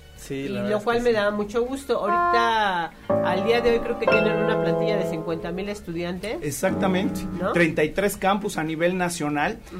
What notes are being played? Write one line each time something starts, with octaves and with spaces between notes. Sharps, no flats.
F4
A1 D5
E3 G#3 A4 C5 E5 F6 E7
F#2 D#3 G3 G#3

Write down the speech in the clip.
Sí, y lo cual me sí. da mucho gusto. Ahorita, al día de hoy, creo que tienen una plantilla de 50 mil estudiantes. Exactamente. ¿No? 33 campus a nivel nacional